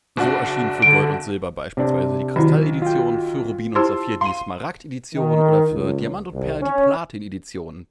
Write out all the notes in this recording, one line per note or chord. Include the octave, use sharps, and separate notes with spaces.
F#1 D4 F#4
D3 D7
C3 D4
B1 D#3 E4
F4 G5
E4 G4 C5 A5 C6 E6
F5 C6 D#7
D#3
C#2
C2
C#4